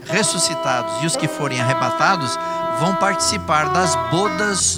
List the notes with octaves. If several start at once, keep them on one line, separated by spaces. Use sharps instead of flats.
E4
C4
D#4
E4
E4
F#4
E4
E4
D#4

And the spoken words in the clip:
ressuscitados e os que forem arrebatados vão participar das bodas